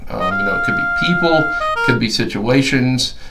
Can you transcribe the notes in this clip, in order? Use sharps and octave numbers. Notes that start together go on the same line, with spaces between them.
D#5
F5
D#5
A#4